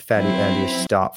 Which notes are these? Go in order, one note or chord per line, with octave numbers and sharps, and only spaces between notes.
F#3 C4 E4